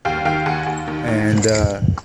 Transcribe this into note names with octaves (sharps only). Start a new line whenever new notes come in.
D#2 F5 G5
D#3 F5 G5
D#2 F#5 G#5
D#2
D#3
D#3